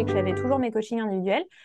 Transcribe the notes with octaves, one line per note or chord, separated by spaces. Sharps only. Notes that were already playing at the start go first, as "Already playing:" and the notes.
Already playing: G1 G2 G3 B3
G4
G4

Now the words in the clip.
et que j'avais toujours mes coachings individuels,